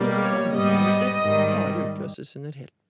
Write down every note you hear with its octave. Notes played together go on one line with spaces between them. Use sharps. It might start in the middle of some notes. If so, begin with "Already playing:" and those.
Already playing: B2 G3 A#3
C#5
G#2 G3 B3 D#5
G#2 D#3 G3